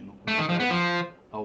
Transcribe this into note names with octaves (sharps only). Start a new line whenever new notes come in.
A3
D#3
F3
B3
F3